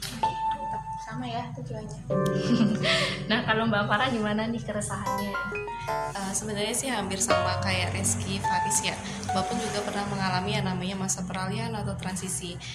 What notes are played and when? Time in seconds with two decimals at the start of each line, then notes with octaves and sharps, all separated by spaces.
0.23 A5
2.10 D3 F#3 G3 C5 D5
5.06 C4 B5
5.18 B4
5.34 C6 F6
5.52 G#4 D#7
5.67 A#5
5.88 D3 E5 A5
7.30 F4 C#5 D#5
8.44 A5
9.29 F#5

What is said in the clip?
gitu. Sama ya tujuannya. nah kalau Mbak Farah gimana nih keresahannya? Uh, sebenarnya sih hampir sama kayak Reski Faris ya. Pun juga pernah mengalami yang namanya masa peralihan atau transisi